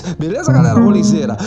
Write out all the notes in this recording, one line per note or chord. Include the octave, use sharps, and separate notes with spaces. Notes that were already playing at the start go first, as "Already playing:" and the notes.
C3
E3
G#2
A#3
G#3